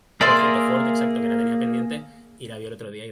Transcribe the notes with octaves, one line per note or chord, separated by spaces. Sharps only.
A#3 G#4 A#4 D5 E5 C6